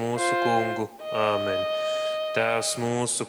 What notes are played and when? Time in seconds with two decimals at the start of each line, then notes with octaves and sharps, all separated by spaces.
0.17 F4 C5
1.02 D#5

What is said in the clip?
mūsu kungu. Āmen! Tēvs mūsu,